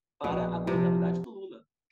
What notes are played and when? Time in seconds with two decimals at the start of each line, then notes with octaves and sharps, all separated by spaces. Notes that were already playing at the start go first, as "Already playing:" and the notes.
0.24 A#1 B2
0.67 C3 F3